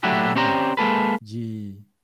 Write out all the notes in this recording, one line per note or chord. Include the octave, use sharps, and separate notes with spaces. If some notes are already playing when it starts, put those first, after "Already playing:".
F#3 A3 D4 E4 F#4 G4
C4 C#4 G4 C5 D5 A#5
G#3 A#3 A4 B4